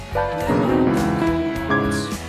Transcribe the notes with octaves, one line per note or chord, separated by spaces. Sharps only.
B4 D5 F5 A5 B5 G6
B1 C#3 A#3 D4 A#5
B2 C4 D#4
C#2 E3
E4
G#2 C#3 D6 G#6